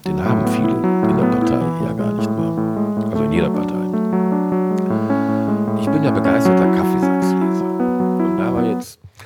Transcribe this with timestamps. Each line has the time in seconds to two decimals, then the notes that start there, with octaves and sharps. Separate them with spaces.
0.05 F#3
0.26 A2
0.45 B3
0.64 E4
0.84 F#3
1.03 A2
1.23 B3
1.42 E4
1.61 E3
1.80 A2
2.00 G#3
2.18 A2
2.38 E3
2.57 A2
2.76 G#3
2.97 A2
3.15 A3
3.36 F#3
3.54 D4
3.74 F#3
3.93 A3
4.13 F#3
4.32 D4
4.52 F#3
4.71 G#3
4.90 A2
5.10 C#4
5.28 A2
5.48 G#3
5.67 A2
5.87 C#4
6.06 A2
6.25 C#4
6.45 F#3
6.65 E4
6.83 F#3
7.03 C#4
7.22 F#3
7.41 E4
7.61 F#3
7.80 B3
8.00 F#3
8.20 E4
8.38 F#3
8.57 B3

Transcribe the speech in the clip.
Den haben viele in der Partei ja gar nicht mehr. Also in jeder Partei. Ich bin ja begeisterter Kaffeesatzleser. Und da wir jetzt